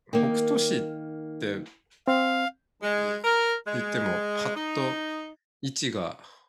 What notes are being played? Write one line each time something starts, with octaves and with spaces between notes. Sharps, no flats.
D#3 A#3
C4 F5
G#3
A#4
G#3
D#4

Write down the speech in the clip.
北斗市ってい言ってもパッと位置が